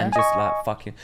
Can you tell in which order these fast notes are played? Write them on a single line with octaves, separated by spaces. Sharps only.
G#5 D#5 C#6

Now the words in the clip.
and just like fucking.